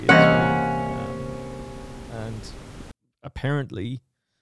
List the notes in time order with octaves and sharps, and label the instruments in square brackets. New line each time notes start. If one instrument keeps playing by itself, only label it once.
[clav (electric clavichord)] C3 A#3 [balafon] E3 G3 D#5 [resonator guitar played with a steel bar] C#4 [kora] F#5